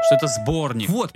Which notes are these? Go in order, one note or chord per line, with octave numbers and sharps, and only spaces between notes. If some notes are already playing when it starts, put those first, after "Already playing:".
Already playing: E5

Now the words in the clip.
что это сборник Вот,